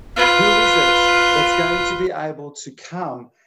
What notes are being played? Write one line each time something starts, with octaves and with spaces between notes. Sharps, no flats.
F4 B4